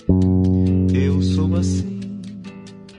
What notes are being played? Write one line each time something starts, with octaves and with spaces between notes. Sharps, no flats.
F#2